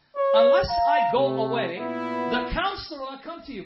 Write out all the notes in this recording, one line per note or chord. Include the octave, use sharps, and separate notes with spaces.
C#5
F5 A#5
C3 A3
A#2 B3 E4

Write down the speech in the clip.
Unless I go away, the counselor will not come to you.